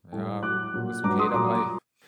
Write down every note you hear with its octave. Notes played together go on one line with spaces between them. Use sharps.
A2 G3
A2 F#3 D6 F#6
A#2 F#3
G2 F#3 A#5 D6
C6 D#6
A#2 F#3 A#5 D6